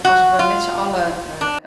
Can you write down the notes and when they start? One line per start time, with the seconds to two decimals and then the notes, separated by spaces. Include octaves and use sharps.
0.05 F#4
0.39 F4
1.41 D4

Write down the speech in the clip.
als we met z'n allen